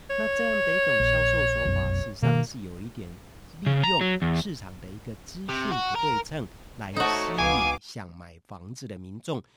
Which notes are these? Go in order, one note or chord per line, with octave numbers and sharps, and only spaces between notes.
C#5
A#1
F1 B1 F#2
B2 D#3 A#3
C#3
A#5
F#3
E2
C3
F#4
A#4
A3 D#4 F#4 A4 C5 C#5
C#2 B3 F5 G#5 D6